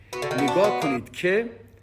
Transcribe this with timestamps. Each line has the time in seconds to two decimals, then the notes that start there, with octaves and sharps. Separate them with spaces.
0.13 B3 F#4
0.22 D3
0.31 D#3
0.38 B3
0.48 D4
0.64 B3
0.82 A#3 G#4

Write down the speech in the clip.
نگاه کنید که